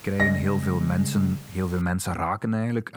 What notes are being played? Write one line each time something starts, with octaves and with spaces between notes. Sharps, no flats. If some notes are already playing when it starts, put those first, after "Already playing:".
C#3 G3 G#3 A#6